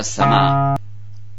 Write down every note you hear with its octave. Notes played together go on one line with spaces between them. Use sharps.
C#3